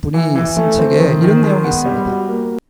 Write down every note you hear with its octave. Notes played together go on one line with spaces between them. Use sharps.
E3
E3
A3
C4
D#3
D#3
G#3
B3
G3
F#4
A#3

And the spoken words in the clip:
분이 쓴 책에 이런 내용이 있습니다.